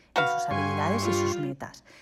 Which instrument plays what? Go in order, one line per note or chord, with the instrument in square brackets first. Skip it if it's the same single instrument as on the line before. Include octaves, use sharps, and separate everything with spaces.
[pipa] F#4 B4 F5
[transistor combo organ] G2 C6 C#6 [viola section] G#5
[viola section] G3 F4